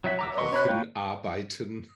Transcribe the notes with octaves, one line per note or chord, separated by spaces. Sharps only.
F#3 D#4 E5 F#5
A#5 D6 E6
D#5 C6 C#6
C#4 C#5 A#5 B5 F#6
D#4 F4 F5 G5 G6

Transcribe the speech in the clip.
Daraufhin um, arbeiten.